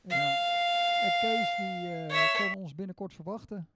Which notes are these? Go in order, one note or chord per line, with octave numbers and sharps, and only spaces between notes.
F5
C#5 E5